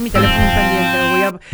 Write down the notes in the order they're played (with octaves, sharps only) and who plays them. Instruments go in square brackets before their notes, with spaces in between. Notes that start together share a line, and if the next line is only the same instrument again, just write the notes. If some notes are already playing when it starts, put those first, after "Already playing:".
[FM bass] G#2 [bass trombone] F3 [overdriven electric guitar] C4 [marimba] E6